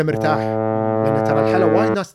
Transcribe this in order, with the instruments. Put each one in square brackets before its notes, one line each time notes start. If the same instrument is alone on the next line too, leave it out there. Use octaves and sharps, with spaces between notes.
[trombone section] A2